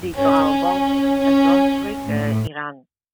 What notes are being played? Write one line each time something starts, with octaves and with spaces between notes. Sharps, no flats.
C#4
C#4
A2